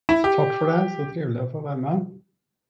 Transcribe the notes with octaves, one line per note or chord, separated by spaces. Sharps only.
E4
G4